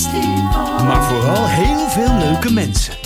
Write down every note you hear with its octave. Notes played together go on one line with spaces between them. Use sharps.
C#4
F#4
B4
C#4
C4
E4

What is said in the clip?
Maar vooral heel veel leuke mensen.